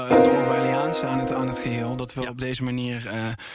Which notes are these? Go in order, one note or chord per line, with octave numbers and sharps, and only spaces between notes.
B3 C4 D#4 F4 A#4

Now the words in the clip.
het Orwelliaanse aan het, aan het geheel. Dat we Ja. op deze manier, eh,